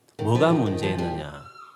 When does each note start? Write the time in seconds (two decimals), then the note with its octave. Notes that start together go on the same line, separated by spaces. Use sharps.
0.19 D#3
0.35 F3
0.50 D#3
0.66 D#3
0.83 F3
0.98 G3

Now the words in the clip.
뭐가 문제였느냐